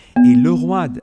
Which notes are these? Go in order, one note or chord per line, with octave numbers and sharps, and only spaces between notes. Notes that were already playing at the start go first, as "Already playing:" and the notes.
B3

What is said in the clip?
Et Leroy